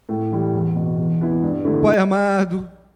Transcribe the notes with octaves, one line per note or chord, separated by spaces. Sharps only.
A2
E3 G3 E4
E2
B2 B3
E2
E3 B3 E4
G2
D3 A3 E4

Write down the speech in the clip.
Pai amado,